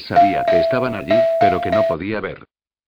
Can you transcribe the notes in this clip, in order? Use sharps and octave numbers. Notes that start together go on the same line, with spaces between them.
F5
E5
E5
F5
E5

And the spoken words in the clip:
sabía que estaban allí, pero que no podía ver.